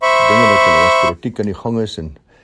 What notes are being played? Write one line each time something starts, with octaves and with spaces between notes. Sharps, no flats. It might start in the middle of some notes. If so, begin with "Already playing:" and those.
C5 E5 B5 C#6